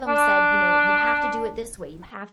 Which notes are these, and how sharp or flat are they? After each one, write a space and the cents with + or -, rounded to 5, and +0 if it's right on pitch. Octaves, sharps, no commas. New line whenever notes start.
D4 +0